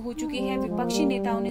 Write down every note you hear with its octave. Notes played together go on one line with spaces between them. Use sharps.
D#4
D4
G3 C4
F3 G#3
A#3
G3
G#3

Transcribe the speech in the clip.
हो चुकी है। विपक्षी नेताओं ने